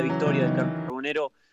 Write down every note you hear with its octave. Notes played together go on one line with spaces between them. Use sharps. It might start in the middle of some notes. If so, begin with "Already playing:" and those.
Already playing: C#3 E3
F#3
C#3 E3 F#3 B3 D#4
D#3
E3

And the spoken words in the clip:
victoria del Carbonero